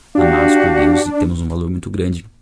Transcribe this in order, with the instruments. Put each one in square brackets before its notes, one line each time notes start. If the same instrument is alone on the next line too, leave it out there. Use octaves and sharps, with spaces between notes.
[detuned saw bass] D4 [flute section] F#4 G4 F5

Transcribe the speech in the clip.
amados por Deus e temos um valor muito grande